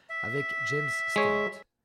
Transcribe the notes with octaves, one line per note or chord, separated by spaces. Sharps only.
E5
G#3 C#5